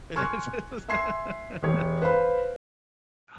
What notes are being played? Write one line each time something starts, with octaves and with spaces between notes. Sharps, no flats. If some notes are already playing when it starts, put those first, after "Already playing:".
G#5 C6 C#6 F6 F#6 G#6
E5 G#5 C6 G#6 C7
E1 G4 C#5
B4 C5 F5 B5